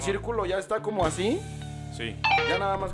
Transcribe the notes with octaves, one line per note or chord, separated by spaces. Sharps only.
A5
G5
A#4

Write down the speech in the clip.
círculo ya está como así. Sí. Ya nada más